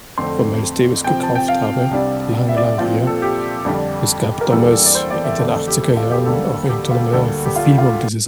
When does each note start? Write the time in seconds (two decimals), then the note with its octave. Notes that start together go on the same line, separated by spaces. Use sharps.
0.17 F2 D3 A3 C4 C6
1.04 C3 F3 C4 G5
1.23 A5
1.35 G5
1.48 F5
1.91 C2 C3 G3 D4
2.49 E5
2.57 D5
2.78 A#2 F3 C4 F4
3.07 A4
3.22 G4
3.65 F2 D3 G3 D4
4.41 A#4
4.52 E2 E3 G3 A#3 D4 A4
4.85 D5
4.95 C5
5.10 D5
5.24 E5
5.39 F2 D3 A3 E5
5.53 A4
5.68 G4
5.82 G4
5.96 F4
6.11 G4
6.26 D2 D3 G3 A#3 A4
6.69 G4
6.90 F4
7.13 D2 D3 G3 A#3 A4
7.45 G4
7.55 F4
7.78 F4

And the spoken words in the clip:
von Miles Davis gekauft habe. Lang, lang her. Es gab damals in den 80er Jahren auch irgendwann einmal eine Verfilmung dieses